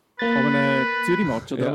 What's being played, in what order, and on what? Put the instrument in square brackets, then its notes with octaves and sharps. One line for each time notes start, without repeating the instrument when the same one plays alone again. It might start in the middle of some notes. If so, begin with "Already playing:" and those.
[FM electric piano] A#3 A6 [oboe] B4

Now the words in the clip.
Aber ein Zürich-Match oder Ja.